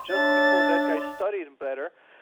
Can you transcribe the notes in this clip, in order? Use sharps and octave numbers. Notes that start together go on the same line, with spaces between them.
D4 C#5 E5 A6